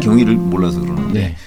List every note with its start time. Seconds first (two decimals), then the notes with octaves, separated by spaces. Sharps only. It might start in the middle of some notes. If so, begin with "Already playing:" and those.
Already playing: F3
0.97 G#3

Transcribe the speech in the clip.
경위를 몰라서 그러는데 네.